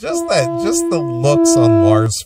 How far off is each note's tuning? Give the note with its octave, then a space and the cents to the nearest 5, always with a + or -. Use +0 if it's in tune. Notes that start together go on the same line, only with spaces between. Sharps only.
E4 +40
E4 +15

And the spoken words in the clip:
just that just the looks on Lars'